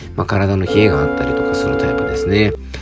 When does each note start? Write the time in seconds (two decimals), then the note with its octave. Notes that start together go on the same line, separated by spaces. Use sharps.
0.67 B3 C#4 A4 F5
1.26 A4